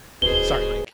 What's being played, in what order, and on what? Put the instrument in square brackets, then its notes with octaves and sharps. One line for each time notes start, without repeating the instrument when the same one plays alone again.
[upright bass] D1 E4 [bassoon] B2 [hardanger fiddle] G#4 C5 [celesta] G7